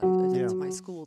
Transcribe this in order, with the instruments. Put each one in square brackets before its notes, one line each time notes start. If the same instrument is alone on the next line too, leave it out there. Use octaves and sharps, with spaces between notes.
[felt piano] F#3